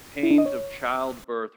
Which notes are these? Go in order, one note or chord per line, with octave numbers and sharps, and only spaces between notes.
E4
D4
D#5
C#5